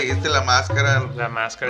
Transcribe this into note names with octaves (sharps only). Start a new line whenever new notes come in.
F#2
A2
B2
C#3